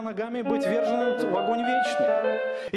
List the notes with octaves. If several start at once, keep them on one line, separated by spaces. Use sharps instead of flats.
C#4
D#5
F5
B4
D#3
F5
F#5
D5
A3
C5